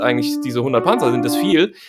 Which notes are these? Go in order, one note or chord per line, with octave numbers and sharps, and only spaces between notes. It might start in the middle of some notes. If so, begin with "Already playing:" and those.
Already playing: D4
F#4
F4
D4
F4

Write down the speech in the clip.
eigentlich diese 100 Panzer? Sind das viel?